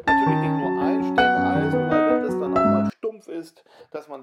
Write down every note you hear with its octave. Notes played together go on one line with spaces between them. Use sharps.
C#4 A5 A6
D#3
C#4
F#3
C#4
F#3
B3 F#5 F#6
F#2
D#3
B3
D#4
B3
F#3
C#4
E5 E6
G#2